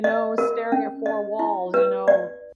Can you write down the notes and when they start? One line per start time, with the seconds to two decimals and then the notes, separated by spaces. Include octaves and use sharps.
0.04 D#5
0.38 A#4
0.72 C#4
1.06 D#5
1.39 E4
1.74 B4
2.08 D5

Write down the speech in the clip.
know, staring at four walls, you know,